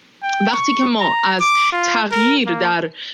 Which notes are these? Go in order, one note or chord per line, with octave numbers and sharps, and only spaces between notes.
G5
C#6
A#5
D6
F4
A#4
A#3